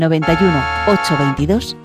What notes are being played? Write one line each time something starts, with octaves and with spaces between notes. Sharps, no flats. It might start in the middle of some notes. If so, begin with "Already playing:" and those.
C#4 A4 F5 G#5 C#6 F6